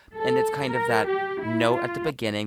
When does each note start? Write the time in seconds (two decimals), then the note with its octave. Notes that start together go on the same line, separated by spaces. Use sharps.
0.16 A4
0.69 A#4
1.06 G4
1.41 E4
1.73 F4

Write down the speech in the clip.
And it's kind of that note at the beginning